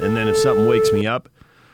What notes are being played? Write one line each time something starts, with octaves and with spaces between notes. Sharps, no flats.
A4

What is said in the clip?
And then if something wakes me up,